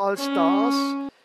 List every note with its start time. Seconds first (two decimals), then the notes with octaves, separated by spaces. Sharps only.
0.17 C#4